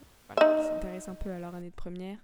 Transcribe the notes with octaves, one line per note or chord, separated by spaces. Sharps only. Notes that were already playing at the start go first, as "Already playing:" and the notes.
D#4 E5